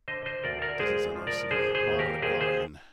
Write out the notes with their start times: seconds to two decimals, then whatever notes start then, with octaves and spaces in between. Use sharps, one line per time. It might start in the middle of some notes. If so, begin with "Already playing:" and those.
0.08 D3 C5 D#5
0.26 C5 D#5
0.44 D2 A#4 D5
0.62 A#4 D5
0.79 G#3 G#4 C5
1.15 F3
1.27 A#4 D5
1.51 D3 G#4 C5
1.75 G#4 C5
1.87 D#2
1.99 G4 A#4
2.22 D#2 G#4 C5
2.41 G#4 C5